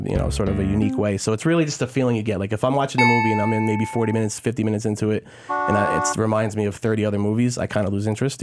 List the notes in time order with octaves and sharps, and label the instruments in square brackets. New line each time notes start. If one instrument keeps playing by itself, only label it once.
[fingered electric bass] C#2
D2
C4
[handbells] A5 C#7
[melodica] D4 F#4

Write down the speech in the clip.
you know sort of a unique way. So it's really just a feeling you get. Like if I'm watching the movie and I'm in maybe 40 minutes, 50 minutes into it, and it reminds me of 30 other movies, I kind of lose interest.